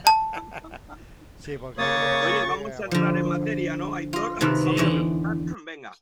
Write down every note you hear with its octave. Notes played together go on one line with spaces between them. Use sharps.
A5
C#3 A#3 C#5 C#6 D#6 A6
D3 F3
F4 D#5
C3 D#3 B4 A5
E2 D3 D#5